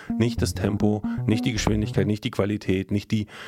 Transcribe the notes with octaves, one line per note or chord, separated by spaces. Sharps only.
A#3
F2
F#2
G2
G#3
A#3
B2
B3
D1
B1
B2
C#3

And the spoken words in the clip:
nicht das Tempo, nicht die Geschwindigkeit, nicht die Qualität, nicht die